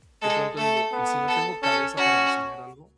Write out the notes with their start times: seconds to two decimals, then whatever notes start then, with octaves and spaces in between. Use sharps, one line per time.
0.22 G#3 A4
0.57 A3 A4
0.92 B3
1.28 A4
1.63 C#4 A4
1.97 C#4 F#4